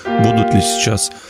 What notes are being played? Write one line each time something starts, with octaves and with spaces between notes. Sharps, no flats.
A#3 F4 G4